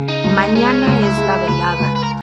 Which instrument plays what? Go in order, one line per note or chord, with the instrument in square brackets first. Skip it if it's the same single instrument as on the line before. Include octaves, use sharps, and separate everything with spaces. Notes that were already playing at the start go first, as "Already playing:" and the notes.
Already playing: [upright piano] C#3
[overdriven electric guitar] D#4
[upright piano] C#2
[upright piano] G#3 [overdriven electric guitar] C#4
[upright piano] C#2
[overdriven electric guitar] E4
[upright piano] G#3
[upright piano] C#2 [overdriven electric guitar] B4
[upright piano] C#2
[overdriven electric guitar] B4
A#4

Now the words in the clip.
Mañana es la velada